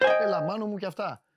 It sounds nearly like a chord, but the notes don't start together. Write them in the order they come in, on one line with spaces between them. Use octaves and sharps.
C5 G#5 D#5 G5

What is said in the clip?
Έλα, μάνο μου και αυτά.